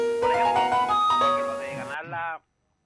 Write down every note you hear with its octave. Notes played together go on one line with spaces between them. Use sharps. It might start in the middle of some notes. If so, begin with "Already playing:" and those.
Already playing: A#4
B4 A#5
F5
A#5
G#5
F#5 A#5
F#5 B5
G#5 D#6
A#5
C#5